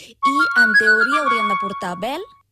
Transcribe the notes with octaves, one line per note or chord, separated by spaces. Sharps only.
C#6
F6
F#6
G#6
F#6
F6
D6
C#6